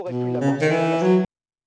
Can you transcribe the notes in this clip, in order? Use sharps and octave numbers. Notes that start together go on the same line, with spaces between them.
B2
C#3
D#3
E3
F#3